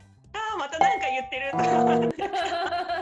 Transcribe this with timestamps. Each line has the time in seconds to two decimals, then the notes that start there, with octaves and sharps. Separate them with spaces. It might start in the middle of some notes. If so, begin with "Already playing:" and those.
0.81 G5
1.53 A#2 E3 F#5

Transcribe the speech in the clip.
ああまたなんか言ってるとか思って